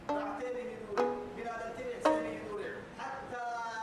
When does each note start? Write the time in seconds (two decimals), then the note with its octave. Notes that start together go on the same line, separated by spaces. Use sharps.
0.09 D4
0.97 B3 G#4
2.05 D#4 C#5 D#5